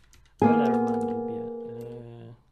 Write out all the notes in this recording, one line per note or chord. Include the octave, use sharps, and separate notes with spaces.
A#3 B3 G#4